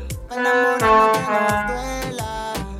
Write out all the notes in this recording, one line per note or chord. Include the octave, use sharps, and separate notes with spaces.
B3
A3
G#3